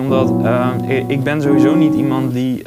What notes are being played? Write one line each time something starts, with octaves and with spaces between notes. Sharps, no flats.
A#2 F#3 B3 E4
D#3 F#3 C#4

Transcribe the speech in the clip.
Omdat uh, ik ben sowieso niet iemand die...